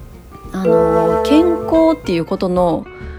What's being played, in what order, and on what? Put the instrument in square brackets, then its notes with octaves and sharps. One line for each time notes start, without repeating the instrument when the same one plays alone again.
[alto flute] A3 [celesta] B4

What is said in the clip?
あの健康っていうことの